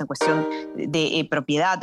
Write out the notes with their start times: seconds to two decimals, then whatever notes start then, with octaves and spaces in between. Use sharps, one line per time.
0.21 G3 D#4 A#4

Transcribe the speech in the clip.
en cuestión de eh, propiedad,